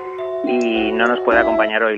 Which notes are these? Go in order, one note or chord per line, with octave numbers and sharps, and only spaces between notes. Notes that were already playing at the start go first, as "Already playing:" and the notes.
Already playing: F#4 C5 C6
E5
G5
F#4 C5
D#5
E4 G#5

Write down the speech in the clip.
y no nos puede acompañar hoy.